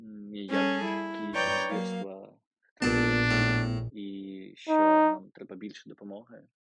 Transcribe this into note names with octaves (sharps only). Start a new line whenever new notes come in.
G3 C#4 G#4 A4
E4
B4 C#5 D5 G5 A#5 G6
F#3 A#3 F5
A#1 A#2 B3 D4 A5
A2
D#4